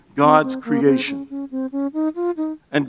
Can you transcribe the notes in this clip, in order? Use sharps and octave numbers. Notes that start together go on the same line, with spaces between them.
C4
C4
A#3
C4
C#4
C#4
C4
C#4
D#4
F4
D#4